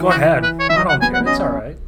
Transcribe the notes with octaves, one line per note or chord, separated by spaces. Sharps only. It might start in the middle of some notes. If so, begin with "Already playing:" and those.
Already playing: E3
F#4
B4
C#5
E3 E5
F#3 D#5
F#5
B3 G#5
F#5
B3
C#4 D#5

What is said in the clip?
Go ahead. I don't care. It's all right.